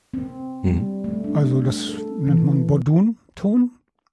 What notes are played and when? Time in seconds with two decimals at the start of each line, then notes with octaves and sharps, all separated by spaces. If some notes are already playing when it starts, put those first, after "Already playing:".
0.14 C4
0.67 G3
1.04 A3
1.24 D4
1.61 A3
1.89 A4
2.27 E3